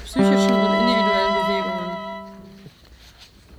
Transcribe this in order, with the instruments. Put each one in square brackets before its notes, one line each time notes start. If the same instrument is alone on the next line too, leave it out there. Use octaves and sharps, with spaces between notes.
[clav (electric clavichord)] G3 [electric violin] E5 B5